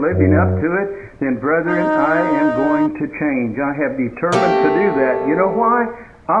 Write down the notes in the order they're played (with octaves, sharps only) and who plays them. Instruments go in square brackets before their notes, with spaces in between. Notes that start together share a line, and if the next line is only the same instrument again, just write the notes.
[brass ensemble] F#2
[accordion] D#4
[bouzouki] A3 A#3 G4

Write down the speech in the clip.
living up to it, then brethren, I am going to change. I have determined to do that. You know why? I